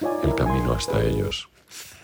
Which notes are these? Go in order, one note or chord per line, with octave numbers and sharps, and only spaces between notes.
D#4 F4 C#5 D5 G#5
E4 A#4
G#5 C6
G#4 B4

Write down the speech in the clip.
el camino hasta ellos.